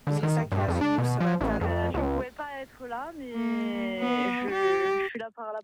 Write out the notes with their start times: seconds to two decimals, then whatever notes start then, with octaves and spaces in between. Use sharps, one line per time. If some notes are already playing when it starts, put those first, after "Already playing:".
0.07 D3
0.23 D#3
0.52 G2
0.68 F2
0.81 D4
0.98 B2
1.20 F3
1.41 A1
1.61 F2
1.94 C#2
3.33 A#3
4.00 B3
4.51 G4